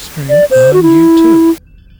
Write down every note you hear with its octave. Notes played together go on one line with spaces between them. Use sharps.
D5
C5
F#4
E4